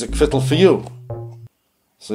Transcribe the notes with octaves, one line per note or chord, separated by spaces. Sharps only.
A1
C3
B2
A#2